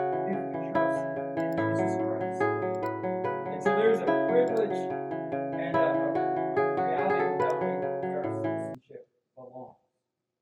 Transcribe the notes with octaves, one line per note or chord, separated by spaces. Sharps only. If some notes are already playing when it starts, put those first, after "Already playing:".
Already playing: C#3 F#4
E3
C#3
E3
C#3 E4
E3
C#3
E3
A2 E4
F#3
A2
F#3
A2 G#4
F#3
A2 B4
F#3
C#3 B4
F#3
C#3 G#4
F#3
C#3 E4
F#3
C#3
F#3
C#3
E3
C#3
E3
C#3 E4
E3
C#3 F#4
E3
C#3 G#4
F#3 F#4
C#3 G#4
G#4
F#3 A4
C#3 B4
F#3
C#3
F#3
A2
E3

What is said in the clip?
if we trust in Jesus Christ. And so there's a privilege and a, a, with the reality of knowing where our citizenship belongs